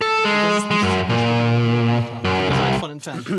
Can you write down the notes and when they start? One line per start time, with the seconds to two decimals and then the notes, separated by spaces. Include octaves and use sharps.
0.01 A4
0.25 G#3
0.71 G#3
0.83 F#2
1.10 A#2
2.25 F#2
2.51 C2